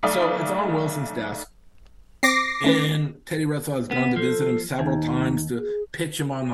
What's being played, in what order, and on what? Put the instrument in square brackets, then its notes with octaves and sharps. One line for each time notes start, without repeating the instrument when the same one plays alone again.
[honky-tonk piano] B1 A3 D5 F5 D#6 B6
[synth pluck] C4 C5 [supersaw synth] D6 A#6 C7
[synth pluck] A3 C#4 B4
[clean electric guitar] B3
[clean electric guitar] F3 [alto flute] A4
[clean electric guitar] D#2 [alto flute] D#4
[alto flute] G#4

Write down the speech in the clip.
So it's on Wilson's desk. And Teddy Roosevelt has gone to visit him several times to pitch him on the